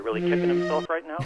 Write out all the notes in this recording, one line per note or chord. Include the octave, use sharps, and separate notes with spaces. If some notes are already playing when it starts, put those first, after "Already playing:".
F3
D#5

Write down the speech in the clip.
really kicking himself right now?